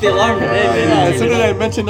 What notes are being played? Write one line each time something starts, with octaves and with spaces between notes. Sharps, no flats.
C3 A#4 D5 A6